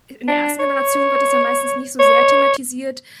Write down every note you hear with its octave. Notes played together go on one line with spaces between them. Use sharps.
D4
C#5
C#5